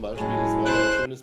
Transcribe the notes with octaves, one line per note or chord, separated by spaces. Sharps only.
A2 F#3 G#3 C#4
C5 F#6